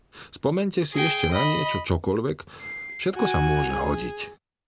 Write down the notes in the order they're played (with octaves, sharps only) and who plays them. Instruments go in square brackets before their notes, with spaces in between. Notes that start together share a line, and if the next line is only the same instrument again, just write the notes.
[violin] G#4 G5
D#5 B5
[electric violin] C7
F#4 G#5
G#4